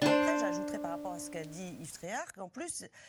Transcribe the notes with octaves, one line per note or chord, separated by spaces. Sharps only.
D4 C5